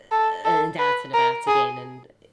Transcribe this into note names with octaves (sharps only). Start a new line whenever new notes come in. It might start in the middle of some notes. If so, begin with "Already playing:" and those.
A4
A4
B4
A#4
G#4